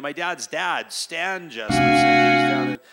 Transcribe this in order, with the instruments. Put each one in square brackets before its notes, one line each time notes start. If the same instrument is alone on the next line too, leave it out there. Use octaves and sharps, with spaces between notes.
[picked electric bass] C3 A3 D4 [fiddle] F#4 G#5 [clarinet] F5